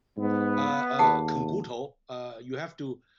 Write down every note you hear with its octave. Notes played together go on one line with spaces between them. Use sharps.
G#2 B3
D#2 G#4 F#5 A5